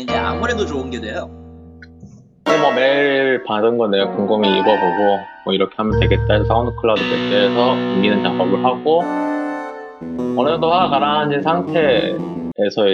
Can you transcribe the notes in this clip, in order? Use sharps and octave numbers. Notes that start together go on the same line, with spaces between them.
E2 A#3 D5
D#4 A#4 C#5 E5
F#3 A#3
C4
D4 E4 A5 F#6 D#7
G5 A5 A#5 G6
F#6
C#2 A2 A#4 G6
F#3 B3
C4 D4 A4 D#5 F#5
E2
B2
D#2
G1
G#2
D3
F#2
D#3
C2
E3
F2
E2